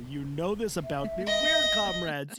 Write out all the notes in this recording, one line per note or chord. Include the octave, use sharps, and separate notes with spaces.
E5
D#5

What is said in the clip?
You know this about me. We're comrades.